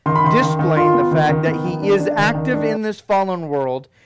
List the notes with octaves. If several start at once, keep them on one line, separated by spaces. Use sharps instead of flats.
D#3 C6
B5
D#3 C6
D#3
D#3
F4 C6
B3
D#3
D#3
B3
D#3
D4
D4
D#3
D#3
D4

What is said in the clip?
displaying the fact that He is active in this fallen world,